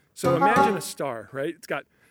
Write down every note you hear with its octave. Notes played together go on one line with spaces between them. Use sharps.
C#3 B3
C#4
B3
G3 C#4 D4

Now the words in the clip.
So imagine a star, right? It's got